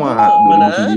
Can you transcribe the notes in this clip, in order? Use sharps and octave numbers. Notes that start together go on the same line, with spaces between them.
G#5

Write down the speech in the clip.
mah mah. Mana ada?